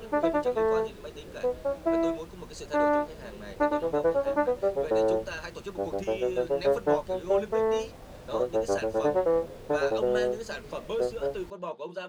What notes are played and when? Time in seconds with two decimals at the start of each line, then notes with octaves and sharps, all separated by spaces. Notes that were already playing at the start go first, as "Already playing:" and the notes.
0.12 D4
0.23 E4
0.34 D4
0.45 B3
0.56 A3
1.43 B3
1.65 C#4
1.86 E4
2.74 D4
3.60 D4
3.71 D4
3.82 E3
3.93 D3
4.04 E3
4.15 C#4
4.26 C#4
4.36 D4
4.47 B3
4.62 G3
4.76 C#3
4.90 A2
5.78 G2
5.92 G2
6.07 A2
6.21 B2
6.36 B2
6.50 C#3
6.65 C#3
6.87 D3
7.09 F#3
7.30 G3
7.52 A3
8.33 A2
8.39 B2
8.54 A2
8.68 G2
8.82 A2
8.94 A2
9.04 D3
9.15 F#3
9.26 E3
9.70 D3
9.80 C#3
9.91 A2
10.02 B2
10.99 B2
11.21 C#3